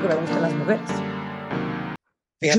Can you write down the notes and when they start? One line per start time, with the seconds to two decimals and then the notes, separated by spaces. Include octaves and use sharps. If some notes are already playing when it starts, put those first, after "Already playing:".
Already playing: G#2 D#3 G3 A#3 C#4
0.27 D3 F3 A#3 D4
0.89 F#2 D3 G3 A#3 D4
1.51 C#2 C3 D#3 F#3 A#3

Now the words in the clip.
que me gusten las mujeres. Fíjate,